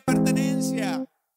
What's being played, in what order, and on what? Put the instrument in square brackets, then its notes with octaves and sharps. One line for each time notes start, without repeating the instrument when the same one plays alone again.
[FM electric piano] E3 G#3 [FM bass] C4